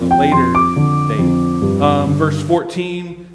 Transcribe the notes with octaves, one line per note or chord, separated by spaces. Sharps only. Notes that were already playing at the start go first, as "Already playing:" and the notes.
Already playing: F2
G5
F2 C6
D6
D3
F2
G2
D3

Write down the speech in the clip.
a later date. Um, verse 14